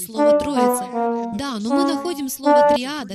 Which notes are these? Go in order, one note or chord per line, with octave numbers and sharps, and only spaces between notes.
D4
B3
A#3
C#4
D4